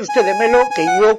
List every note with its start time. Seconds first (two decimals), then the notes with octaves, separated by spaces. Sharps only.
0.09 G#5
0.71 G#5
0.87 F#5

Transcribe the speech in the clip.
usted démelo que yo